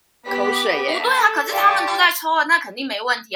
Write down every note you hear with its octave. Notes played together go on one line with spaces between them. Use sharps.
B3 G4 B4 B6
A4
F4 G4 D5 G5 A5 C#6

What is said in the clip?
口水耶？不对啊，可是他们都在抽啊，那肯定没问题。